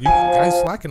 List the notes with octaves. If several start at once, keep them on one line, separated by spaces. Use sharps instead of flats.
F3 G#5
F3